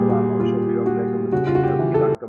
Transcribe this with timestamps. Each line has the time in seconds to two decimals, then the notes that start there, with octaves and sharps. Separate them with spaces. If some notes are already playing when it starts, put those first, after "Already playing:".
Already playing: A#2 G3 G4 G#4
0.09 F#4
0.40 A#2 F4
0.86 G3 F#4
1.32 C#3 F#4
1.47 F4
1.55 F#4
1.63 G4
1.79 E3
1.94 A4